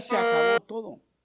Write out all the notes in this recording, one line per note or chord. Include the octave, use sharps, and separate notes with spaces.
B3
A#3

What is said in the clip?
se acabó todo.